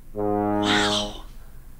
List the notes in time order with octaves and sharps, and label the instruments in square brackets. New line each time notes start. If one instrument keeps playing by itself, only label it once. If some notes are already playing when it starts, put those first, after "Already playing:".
[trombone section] G#2